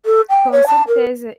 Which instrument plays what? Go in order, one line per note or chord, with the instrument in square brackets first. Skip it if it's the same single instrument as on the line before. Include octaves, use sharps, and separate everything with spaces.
[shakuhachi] A4
G5
C#5
A5
A#4